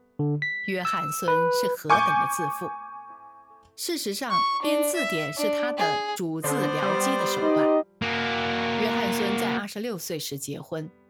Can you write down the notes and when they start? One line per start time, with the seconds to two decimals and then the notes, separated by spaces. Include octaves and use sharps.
0.19 D3
0.42 B6
0.85 E6
1.28 B4
1.90 G#5 C#6 D6 G6
4.30 C#6
4.62 D4
4.96 E5
5.37 D4
5.77 G#4
6.44 D3 B3 C5 D5
6.82 G3
7.41 D#4 G4 D#5
8.02 A#3 F#4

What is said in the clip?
约翰孙是何等的自负！事实上，编字典是他的主字僚机的手段。约翰孙在二十六岁时结婚，